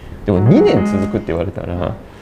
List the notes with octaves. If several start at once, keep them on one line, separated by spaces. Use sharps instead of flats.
F#3
G#3
F#3
F#3
G#3